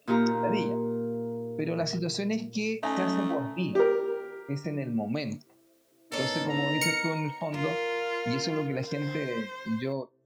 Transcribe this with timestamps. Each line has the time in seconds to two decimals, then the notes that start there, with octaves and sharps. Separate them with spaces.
0.07 A#2 D#4 F4 G4 F5 A#5
2.83 A3 C#4 D#4 E5 G#5
3.75 G4 A#4
6.12 A2 A#3 B3 D#4 A4
6.50 A#5
6.81 A#4 C#7
7.54 F4 A#4
8.89 C5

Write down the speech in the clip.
15 sentadillas. Pero la situación es que se hace por día, es en el momento. Entonces, como dices tú en el fondo, y eso es lo que la gente, yo